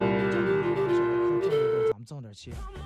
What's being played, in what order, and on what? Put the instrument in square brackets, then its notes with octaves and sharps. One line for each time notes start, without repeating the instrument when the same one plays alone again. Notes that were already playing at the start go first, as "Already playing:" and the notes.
Already playing: [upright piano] C2 A#2 G3
[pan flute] G4
F4
G4
F4
G4
F4
G4
A4